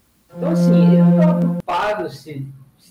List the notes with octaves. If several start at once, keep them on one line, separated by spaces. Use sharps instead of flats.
F3